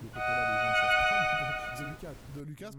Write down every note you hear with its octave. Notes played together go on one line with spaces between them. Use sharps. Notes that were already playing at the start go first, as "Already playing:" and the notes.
D#5 F#5